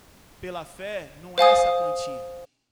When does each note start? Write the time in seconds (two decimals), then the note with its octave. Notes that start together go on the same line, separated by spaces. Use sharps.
1.38 C5 F5 G#5 D#6